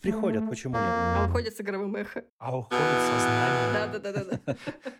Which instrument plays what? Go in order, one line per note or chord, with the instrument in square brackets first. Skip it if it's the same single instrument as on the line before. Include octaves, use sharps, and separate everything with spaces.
[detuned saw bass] A3
[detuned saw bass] F2 [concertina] A#3
[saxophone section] E2 B2 E3 B3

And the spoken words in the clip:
приходят, почему нет? А уходят с игровым эхо. А уходят сознание. Да-да-да.